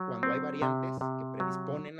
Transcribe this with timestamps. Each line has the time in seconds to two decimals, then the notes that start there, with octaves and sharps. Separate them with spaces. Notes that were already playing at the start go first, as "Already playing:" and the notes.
Already playing: F#3
0.23 C4
0.62 C3
1.01 C3
1.40 F#3